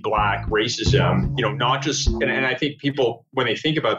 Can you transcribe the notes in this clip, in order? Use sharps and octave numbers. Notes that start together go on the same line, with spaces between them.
A1
D#3
E2 C3
C#3 D4
A3 F4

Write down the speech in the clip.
Black racism, you know, not just, and, and I think people, when they think about